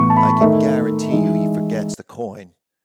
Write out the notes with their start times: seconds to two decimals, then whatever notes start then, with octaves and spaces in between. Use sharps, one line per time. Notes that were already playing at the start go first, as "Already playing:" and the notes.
Already playing: A2 E3 B3 C#6
0.10 A5
0.17 B5
0.41 D#3 A3 D#4 E5
1.11 E3 G#3 D#4